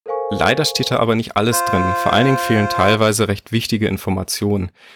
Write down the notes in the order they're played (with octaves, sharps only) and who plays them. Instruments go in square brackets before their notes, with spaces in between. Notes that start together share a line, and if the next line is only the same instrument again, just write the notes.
[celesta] A4 A#4 C5 F5 G#5 C#6
[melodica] F4 C5